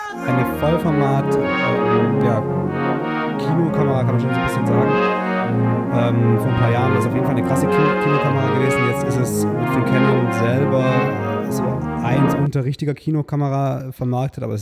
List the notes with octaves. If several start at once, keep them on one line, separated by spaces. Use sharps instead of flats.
F3 A#3 C#4 F4
D#2 D#3 A#3 D#4 A#4
D#3 G#3 C#4 F#4
F2 C#3 G#3 D#4
F#3 C4 D#4 A#4 C#5
A#2 F#3 A#3 D#4 G#4
C#3 G#3 C4
F#2 C#3 F3
C#3 F3 A#3 D#4 F#4
D#3 A#3 D#4 F#4 A#4
C3 D#3 G#3 C#4
F#2 F3 G#3 C#4
A#2 F3 A#3
F3 C4 F4 A#4
A#2 F3 G#3 C#4
F#3 A#3 D#4 G#4 C5
F#3 A#3 D#4 F#4
A#2 F3 G#3 C4
C3 F#3 A#3 C#4
A#2 G#3 C4
A#2 F#3 C4 D#4 A#4
G#2 F3 A#3 F4
C3 D#3 F#3
F#2 F3 C4
F#3 A#3 F4 G#4 C5
F#3 A#3 D#4 G#4 C5
G#2 D#3 A#3 D#4 A#4
F#3 C#4 G#4 C#5
D#2 C#3 F#3 C#4
G#2 D#3 G#3
C3 D#3 A#3 F4
F3 G#3 C4 F4 A#4
F#3 C4 F4
G#2 F3 C4
C#3 G#3 C4 F#4 C5
G#2 F#3 A#3 D#4
C3 F3 G#3
D#2 D#3 A#3
F2 C#3 F3 A#3 D#4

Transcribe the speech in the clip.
eine Vollformat, ähm, ja, Kinokamera kann man schon so ein bisschen sagen. Ähm, vor ein paar Jahren wäre es auf jeden Fall eine krasse Kinokamera gewesen. Jetzt ist es, wird von Canon selber so eins unter richtiger Kinokamera vermarktet, aber das